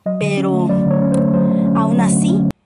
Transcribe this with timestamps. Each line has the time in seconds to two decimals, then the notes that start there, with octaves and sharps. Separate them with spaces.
0.06 F#3 D#5
0.22 D3
0.37 C#4
0.54 A3
0.69 F#3 D5
0.86 D3 C#5
1.02 C#4
1.12 C5
1.17 A3
1.33 F#3 C5
1.49 D3
1.65 C#4
1.80 A3
1.97 F#3
2.13 D3
2.28 C#4